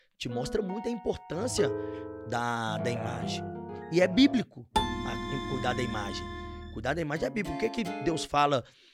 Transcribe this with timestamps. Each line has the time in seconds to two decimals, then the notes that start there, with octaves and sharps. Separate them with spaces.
0.29 A3 B3 B4
0.69 F#5 A#5
1.34 E2 G#2
1.58 G#4 A4 B4 C5
2.66 E3
2.78 G1
2.92 E7
3.09 F4
3.21 G3
3.37 F#6
3.55 A#3
3.69 G#4
3.82 A#6
4.00 A1
4.14 F4
4.26 D5
4.76 D#1 G#2 B3 F4 A5 A6
7.16 C#3
7.44 A3 C#4 F4 G4 A4 F5
7.85 G#3 D4 G#4 A4 F5 G#5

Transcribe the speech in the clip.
te mostra muito a importância da, da imagem. Caramba. E é bíblico a- cuidar da imagem. Cuidar da imagem é bíblico. O que que Deus fala,